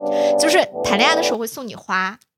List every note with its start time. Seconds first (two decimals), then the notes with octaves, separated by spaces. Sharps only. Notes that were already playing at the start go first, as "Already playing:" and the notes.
Already playing: C#3 G3 B3 D4
0.73 A2 E3 G3 B3 D4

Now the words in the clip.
就是谈恋爱的时候会送你花。